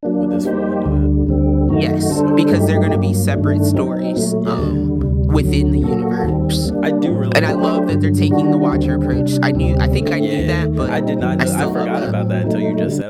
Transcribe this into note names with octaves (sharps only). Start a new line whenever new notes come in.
F#3 A#3 D4
G3 A#3 D#4 G4 C5
D2 D3 G3
D2 D3 G3 C4
F#2 D#3 A3 D#4 F#4
D3 G3 D4 A4 C5
G2 F#3 A3 D#4 G4
G2 F#3 A#3
G2 D#3 A3 D4
F#3 C4 D#4
A#2 F#3 A3
D#2 D3 G3
D2 C3 G3
D2 D3 F#3
A#2 F#3 A#3 F#4 A4
D#2 D#3 G3 C4
G3 A#3 D4
A2 F#3 C4
F#3 A3 D4 G4 C5
G2 D3 F#3
D#3 G3 D4 F#4
D#2 D3 G3 C4
C3 G3 D4
D2 C3 G3 C4
D3 A3 C4
D#2 D#3 A3
A#2 G3 C4 D#4
F#2 D#3 F#3 C4
F#3 A3 D#4 F#4
A2 F#3 C4
A#2 F#3 A3 D#4
D3 G3